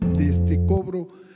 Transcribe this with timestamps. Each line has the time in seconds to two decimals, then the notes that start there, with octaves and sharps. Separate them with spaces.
0.02 F2